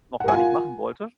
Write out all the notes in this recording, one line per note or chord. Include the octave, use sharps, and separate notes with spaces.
F4 A#4 F#5 G#5